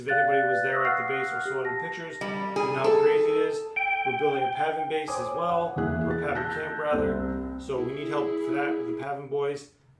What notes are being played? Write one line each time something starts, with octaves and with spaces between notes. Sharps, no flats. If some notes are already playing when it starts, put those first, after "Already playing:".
D5 F5 F#6 A6
B4
C#6 D#6 E6 A#6
F5 F#5 F6 F#6 C7
G4
A5 A#6
G3
G#4
A4
G5
C5 C#5 G#5 D6 D#6
F#5
E2 E3 A#3 E4 G#4 F#6
A6
A5 E6 F#6 G6 A#6
C2 C3 C4
E4 G#4